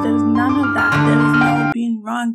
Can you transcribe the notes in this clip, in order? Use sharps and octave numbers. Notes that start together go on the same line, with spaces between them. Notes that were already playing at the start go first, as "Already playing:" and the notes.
Already playing: G2 G3 D4 A4 D6
C6
D6
F6
F6
D3 A3 D4 C6
D6
C6
F6
G5
F5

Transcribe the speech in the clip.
There is none of that. There is no being wrong.